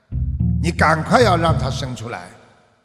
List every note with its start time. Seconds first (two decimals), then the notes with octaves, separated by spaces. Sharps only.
0.12 D#1 B1
0.40 D#2 A#2 F3
0.78 F2 E3
1.21 D2 A#2
1.48 D2 A2 C3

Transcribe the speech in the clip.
你赶快要让它生出来，